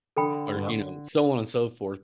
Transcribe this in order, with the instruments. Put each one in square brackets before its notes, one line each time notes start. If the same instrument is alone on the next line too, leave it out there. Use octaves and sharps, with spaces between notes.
[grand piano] D3 [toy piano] A4 G5 B5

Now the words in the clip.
or Yeah. you know, so on and so forth.